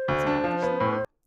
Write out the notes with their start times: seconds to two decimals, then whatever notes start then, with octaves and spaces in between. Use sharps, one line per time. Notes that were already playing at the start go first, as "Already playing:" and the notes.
Already playing: C5
0.08 D2
0.27 D4
0.44 F3
0.62 B3
0.80 A2